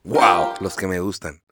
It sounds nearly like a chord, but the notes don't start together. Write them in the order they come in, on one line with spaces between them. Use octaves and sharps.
A#4 G4 F4